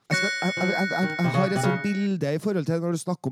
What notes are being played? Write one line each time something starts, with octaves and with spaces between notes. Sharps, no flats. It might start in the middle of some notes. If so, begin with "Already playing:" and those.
F#3 F#6 A#6 C#7
F3
D#3
C3
C#3
C3
C#3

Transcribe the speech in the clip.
jeg, skal, jeg, jeg, jeg, har et sånt bilde i forhold til når du snakker